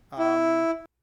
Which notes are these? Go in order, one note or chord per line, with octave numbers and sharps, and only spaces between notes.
E4